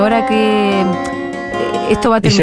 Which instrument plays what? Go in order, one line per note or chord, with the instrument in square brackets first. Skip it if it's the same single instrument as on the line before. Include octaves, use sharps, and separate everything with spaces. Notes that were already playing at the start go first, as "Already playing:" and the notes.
Already playing: [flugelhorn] C4
[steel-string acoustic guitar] C#4
C#4
F4
F4
C#4
F4
C#4
[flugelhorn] G#3 [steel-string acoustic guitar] F4
[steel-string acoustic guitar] F4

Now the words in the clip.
Ahora que esto va a Y terminar.